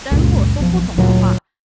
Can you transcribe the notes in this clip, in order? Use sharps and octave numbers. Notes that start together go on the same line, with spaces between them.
C#2 F#2 A#2
B1 F3
D2 A#2 F#3